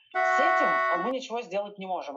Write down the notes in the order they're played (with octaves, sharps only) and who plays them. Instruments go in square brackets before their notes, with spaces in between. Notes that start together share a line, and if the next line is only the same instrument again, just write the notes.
[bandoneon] F#4 E5 F#5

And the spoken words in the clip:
С этим мы ничего сделать не можем.